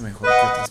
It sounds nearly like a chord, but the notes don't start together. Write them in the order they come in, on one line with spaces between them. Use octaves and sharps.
B4 D#5 F#5